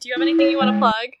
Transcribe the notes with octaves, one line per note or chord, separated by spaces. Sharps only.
E4
C#5
G#3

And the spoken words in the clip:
Do you have anything you want to plug?